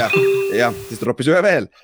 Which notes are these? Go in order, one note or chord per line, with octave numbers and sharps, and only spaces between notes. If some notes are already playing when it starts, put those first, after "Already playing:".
G4 D#7